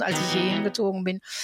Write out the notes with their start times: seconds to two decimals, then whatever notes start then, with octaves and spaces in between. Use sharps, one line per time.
0.11 D#3 F#3 B3 D#4 G4
0.32 E3
0.51 E3